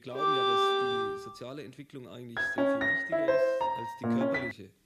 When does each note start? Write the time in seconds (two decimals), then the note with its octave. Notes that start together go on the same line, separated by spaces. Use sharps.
0.14 G4 D6
2.37 G#6
2.58 C#4
2.81 A#6
3.12 E4
3.28 C5
3.61 A#5
4.04 A#2
4.21 C#4
4.34 B6